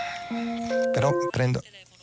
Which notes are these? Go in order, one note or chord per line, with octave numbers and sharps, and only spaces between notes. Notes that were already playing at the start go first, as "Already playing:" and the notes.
Already playing: F5
A#3
C5
F4